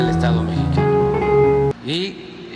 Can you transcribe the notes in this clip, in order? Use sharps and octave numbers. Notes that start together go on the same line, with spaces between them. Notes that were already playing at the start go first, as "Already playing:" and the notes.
Already playing: E3 F#4
E2
E2
C#3
F#3 G#4
C#2
A4
C#2 G#4
C#3